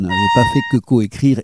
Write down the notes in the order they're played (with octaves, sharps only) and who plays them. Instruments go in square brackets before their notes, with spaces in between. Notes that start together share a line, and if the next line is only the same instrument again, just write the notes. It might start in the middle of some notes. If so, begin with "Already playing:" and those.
[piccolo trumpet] A#5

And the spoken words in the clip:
n'avez pas fait que coécrire